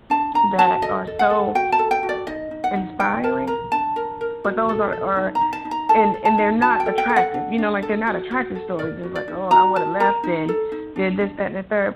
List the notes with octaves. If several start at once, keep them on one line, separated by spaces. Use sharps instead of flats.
D4 A5
D4 A#5
F#4 A5
A4 D#5
A4
F#5
A4
F#4 G5
A5
A4
G5
F#4
D5
D#4 D#5
D#4
F#5
D#4
D#4 G5
A#4 A5
A#4 A#5
D4 A5
A#4
A#4
F#4
A4
A4
D#4
A#5
D#4
A5
D#4
A#5
A4 A5
A4
A5
D#4
F#4 A5
G5
A4
G5
A4
F#5
D4
D4
A4
F#4
F#4
A4
A#4 D5
F#4
D5
D#4
F#4 A#5
A#4 A5
A#4 A#5
D#4
A4
D#4
D4
D4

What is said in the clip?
that are so inspiring. But those are are and and they're not attractive. You know, like they're not attractive stories. It's like, oh, I would have left and did this, that, and the third.